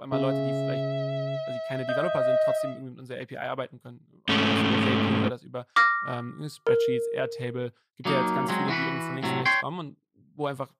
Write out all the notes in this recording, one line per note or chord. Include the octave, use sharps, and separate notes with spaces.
C#3 E5
D#5 G6
G#2 A3 C#4
D6 F6 A#6
A#4
F#3 A#3 D#4
F#3 G#3 C4
E3 F#4 B4
A2 C3 F#3
C#5 G5 C6